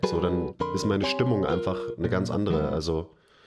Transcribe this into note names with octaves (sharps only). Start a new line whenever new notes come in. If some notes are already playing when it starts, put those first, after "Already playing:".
F#3 G3 F#4 G#4 A4 B4
F2 D3 A#4 B5 C6
C4 G4 C#5 G#5 C6
F4 A#4
A#2
E3 F#3 G#3 A3 B3 E4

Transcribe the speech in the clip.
So, dann ist meine Stimmung einfach eine ganz andere. Also